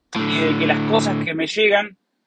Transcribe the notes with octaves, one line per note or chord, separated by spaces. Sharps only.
A2 D3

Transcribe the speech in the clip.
y de que las cosas que me llegan